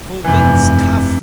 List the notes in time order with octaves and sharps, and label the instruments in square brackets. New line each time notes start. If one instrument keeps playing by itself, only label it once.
[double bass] F1 G2 [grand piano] C3 E3